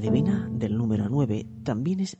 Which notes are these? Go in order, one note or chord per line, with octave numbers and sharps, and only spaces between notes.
E2 G2 B2 A3